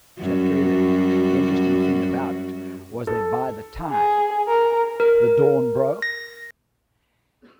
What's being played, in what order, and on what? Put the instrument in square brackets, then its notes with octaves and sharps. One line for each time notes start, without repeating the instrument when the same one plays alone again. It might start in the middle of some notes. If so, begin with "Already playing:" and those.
[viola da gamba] F#2 G3 F#4
[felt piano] A4
[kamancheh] G#4
A#4
[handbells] A#4
A#6